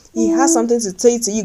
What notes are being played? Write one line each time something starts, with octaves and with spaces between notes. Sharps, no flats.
E4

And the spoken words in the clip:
He has something to say to you.